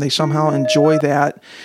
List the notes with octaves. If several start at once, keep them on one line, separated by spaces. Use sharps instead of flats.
E4
D#5
D#5
E6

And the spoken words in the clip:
They somehow enjoy that